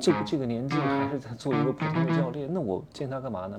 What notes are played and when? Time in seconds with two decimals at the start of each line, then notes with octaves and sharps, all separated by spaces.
0.10 G#2
0.72 D3
0.81 C#3
1.53 D3
1.82 D#3
1.95 E3
2.09 E3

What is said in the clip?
这个这个年纪，还是在做一个普通的教练，那我见他干嘛呢？